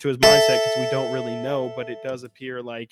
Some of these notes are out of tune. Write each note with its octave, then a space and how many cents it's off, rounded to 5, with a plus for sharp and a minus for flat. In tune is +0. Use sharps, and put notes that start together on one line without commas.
A4 +0 E5 +0